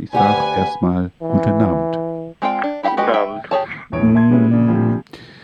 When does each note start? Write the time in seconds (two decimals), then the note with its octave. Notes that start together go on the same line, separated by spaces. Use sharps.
0.13 D2 G4 B4 F#5 G#5
1.22 E3
2.42 G#3 C4 F4 D5 G5
2.64 D4
2.83 E4 G4 F5 F#5 B5
2.97 G#3 F#4 G4 B4 D#5
3.14 E5 G5
3.51 G4 G#4 C#5 A5
3.92 E1 A#1 E3 C#5 D7
4.15 E5 A5 C6 G#6
4.29 G3 G#3 B3 C#4 E4
4.51 A#1 C#3 D5
4.68 A#2 D3 F3 G3 A3 C4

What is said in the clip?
Ich sage erstmal guten Abend. Guten Abend. Mm,